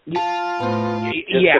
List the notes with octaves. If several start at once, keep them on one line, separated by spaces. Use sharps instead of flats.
F4 A5
A2 B3 C5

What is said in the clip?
Y- Just yeah.